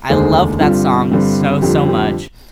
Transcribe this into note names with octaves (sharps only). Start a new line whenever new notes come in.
F1 D#2 D3 G#3 G#4 C5
G2 D3 G3 C4 F4
G2 D3 G3 C4
F2 D3 G3 C4 G4
G4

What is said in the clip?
I loved that song so so much,